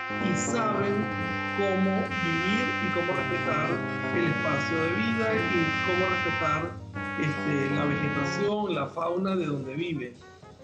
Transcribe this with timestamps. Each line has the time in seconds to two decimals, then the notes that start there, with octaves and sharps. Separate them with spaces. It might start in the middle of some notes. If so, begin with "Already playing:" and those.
Already playing: C4
0.10 G#2
0.20 G2 A#2
0.47 A#2 C#3 C4
0.74 G#2 C3
1.02 G#2
1.11 G2
1.18 F2 G#2
1.28 G2
2.10 F2 C4
2.51 G2
3.11 C#3
3.17 G#2 C3
3.45 A#2 C#3
3.62 C#3
3.72 G#2 C3 C#4
4.03 C3
4.13 G2 A#2
5.29 G2
5.34 F2 G#2 C4
6.96 G2 C#4
7.37 G2
7.70 G2
7.78 F2 G#2
8.18 C#3 F3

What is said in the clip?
y saben cómo vivir y cómo respetar el espacio de vida y cómo respetar este, la vegetación, la fauna de donde viven.